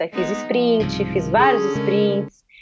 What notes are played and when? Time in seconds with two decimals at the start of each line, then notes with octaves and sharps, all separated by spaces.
0.13 G#3 B3 D#4
0.47 F3
0.80 C2 G#2 C#3
1.39 D3 C#4 G#4
1.75 C#3 G#3 A#4